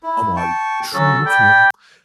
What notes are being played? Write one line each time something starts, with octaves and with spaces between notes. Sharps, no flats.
E4
G5 A5 C#6
F#3 C#4 F#4 A4
D5 G5 B5